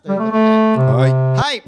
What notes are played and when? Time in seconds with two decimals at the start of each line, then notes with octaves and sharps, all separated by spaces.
0.08 G3
0.19 A3
0.31 A3
0.77 C3
0.94 C3